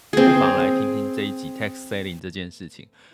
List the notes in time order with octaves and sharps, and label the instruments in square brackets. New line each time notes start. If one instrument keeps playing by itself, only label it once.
[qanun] C4 G#4